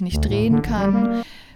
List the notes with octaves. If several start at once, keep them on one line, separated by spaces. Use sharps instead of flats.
D2
A2
D3
A1
G3
A#3